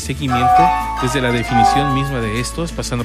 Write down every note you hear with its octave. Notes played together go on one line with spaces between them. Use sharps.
C4 C#4 F#5 D6
A5 A#5 C#6 D#6
D#4 A#5 D#6 G6
F5
B3 G4 B4
C#5